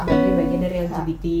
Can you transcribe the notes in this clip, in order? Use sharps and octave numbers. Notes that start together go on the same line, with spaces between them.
B3 C#4 B4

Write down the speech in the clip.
sebagai bagian dari LGBT